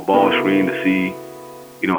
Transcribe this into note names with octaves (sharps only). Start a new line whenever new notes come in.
C#3 B3 E4 F#4 A4 A#4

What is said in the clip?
ball screen to see, you know,